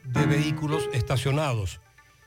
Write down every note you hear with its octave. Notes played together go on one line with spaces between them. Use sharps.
D#2
G#4